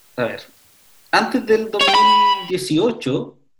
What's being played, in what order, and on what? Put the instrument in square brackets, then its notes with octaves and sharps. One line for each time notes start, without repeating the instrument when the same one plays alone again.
[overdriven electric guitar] C#5
G5
B5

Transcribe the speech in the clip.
a ver, antes del 2018,